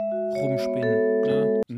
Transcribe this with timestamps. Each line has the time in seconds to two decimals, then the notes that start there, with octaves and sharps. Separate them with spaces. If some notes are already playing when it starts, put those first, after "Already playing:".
Already playing: G#3 E5
0.12 F#4
0.35 F#4 C#5
0.59 B3
0.83 B3 A4
1.06 G#3
1.30 G#3 A4